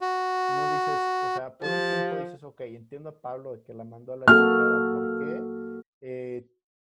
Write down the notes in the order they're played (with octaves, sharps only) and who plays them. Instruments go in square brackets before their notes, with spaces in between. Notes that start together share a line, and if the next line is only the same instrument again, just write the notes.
[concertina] F#4
[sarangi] F3 [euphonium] G4 [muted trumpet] A5
[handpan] A#3 F#4 A4 [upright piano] F6